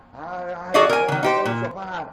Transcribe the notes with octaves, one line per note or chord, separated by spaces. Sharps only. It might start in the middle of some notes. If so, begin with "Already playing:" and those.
F#4 G#4 A4 D5 D#5 F5
A#4 G#5
D#3 E3
D#4 G4 C5
A#2